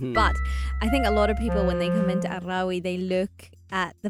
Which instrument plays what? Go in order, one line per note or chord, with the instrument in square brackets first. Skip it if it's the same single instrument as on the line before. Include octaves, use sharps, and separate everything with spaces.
[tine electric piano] C2 E6 B6
[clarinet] F5
F3